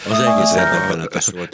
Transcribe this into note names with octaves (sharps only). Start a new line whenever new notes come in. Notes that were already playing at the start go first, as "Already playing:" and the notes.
A3 E5 D#6
D5 E5 G#5 C#6
A#5 F6 G6 A#6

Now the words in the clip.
Az egész döbbenetes volt.